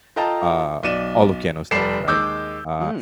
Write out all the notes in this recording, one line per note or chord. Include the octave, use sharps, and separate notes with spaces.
F4 A4 D#5 G5 A5 A#5
B1 D5 D#7 E7
F1 G3 A4 D5 C7 E7
D#2 G#3 D6 E6 G6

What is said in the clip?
uh all of Keanu stuff right uh Mm.